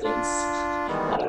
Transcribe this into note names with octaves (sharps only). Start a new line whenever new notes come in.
D4 F4
D#3 E3 G3 G#3 B3